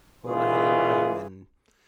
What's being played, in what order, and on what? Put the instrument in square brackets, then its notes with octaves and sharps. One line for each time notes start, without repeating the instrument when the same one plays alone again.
[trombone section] C2 G#2 C#3 E3 F4 G#4